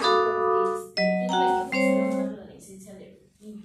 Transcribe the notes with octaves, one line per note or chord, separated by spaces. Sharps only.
F#4 A4 F5 B5 D6 D#6
F#3 D#5
F#4 F#5 G5 A#5
G3 C4 C5 C#5